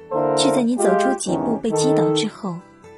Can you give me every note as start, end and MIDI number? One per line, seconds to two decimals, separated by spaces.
0.11 0.58 50
0.11 0.58 58
0.11 0.58 64
0.11 0.58 69
0.11 0.58 70
0.11 0.58 72
0.78 1.11 56
0.78 1.11 65
0.78 1.11 67
1.27 1.54 40
1.27 1.54 44
1.27 1.54 48
1.27 1.54 51
1.27 1.54 61
1.71 2.21 51
1.71 2.21 69